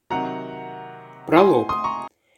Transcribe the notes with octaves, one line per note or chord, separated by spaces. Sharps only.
C3 D#3 F#3 F#5 A#5
G#5 C6
C6 D#6
A#5 C#6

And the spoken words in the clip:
Пролог.